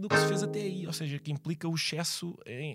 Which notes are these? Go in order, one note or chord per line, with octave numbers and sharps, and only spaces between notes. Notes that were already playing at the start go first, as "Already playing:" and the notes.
D#3 G#3 C4 D#4 A4 A#4